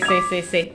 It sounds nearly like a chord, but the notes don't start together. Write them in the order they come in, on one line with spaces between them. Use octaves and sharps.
G#6 F7 D6 B6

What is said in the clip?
Sí, sí, sí, sí.